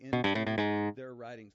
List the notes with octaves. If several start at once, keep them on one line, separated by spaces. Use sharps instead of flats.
B2
G2
A2
A2
G#2